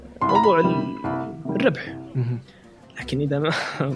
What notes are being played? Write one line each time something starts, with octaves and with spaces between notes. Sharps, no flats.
C2 C6
B5
A#5
B5
C3 D#3 G3
C2
C3 D#3 G3
C2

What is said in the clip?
موضوع ال- الربح. لكن إذا ما